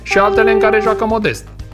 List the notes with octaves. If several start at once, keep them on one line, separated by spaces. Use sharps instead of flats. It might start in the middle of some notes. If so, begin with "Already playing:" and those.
G4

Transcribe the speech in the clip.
și altele în care joacă modest.